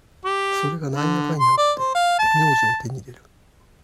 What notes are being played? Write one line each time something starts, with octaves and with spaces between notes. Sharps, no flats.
G4
D3
C6
D5
C5
F5
A5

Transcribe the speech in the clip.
それがなんやかんやあって名字を手に入れる。